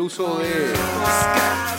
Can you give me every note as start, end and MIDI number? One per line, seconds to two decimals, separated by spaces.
0.18 0.95 44
0.18 0.95 54
0.99 1.54 56
0.99 1.51 74
0.99 1.51 77